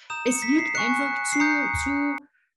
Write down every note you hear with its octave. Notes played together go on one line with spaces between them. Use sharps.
A#5 D#6 G6 E7
C#7
B6
C7
G#5 C#6 F#6 C#7
C7
A#5 D#6 G6 C#7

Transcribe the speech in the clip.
es wirkt einfach zu, zu,